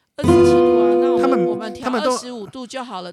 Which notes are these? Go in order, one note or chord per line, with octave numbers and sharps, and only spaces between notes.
B3 F4